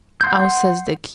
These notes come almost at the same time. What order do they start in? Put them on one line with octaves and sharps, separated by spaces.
G6 C6 F#5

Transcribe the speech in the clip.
au sesdec